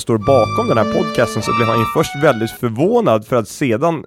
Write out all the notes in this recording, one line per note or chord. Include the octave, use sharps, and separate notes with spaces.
G#1 D6
A3 D5
A#5 D6 E6
F#5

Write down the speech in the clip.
står bakom den här podcasten så blev han ju först väldigt förvånad för att sedan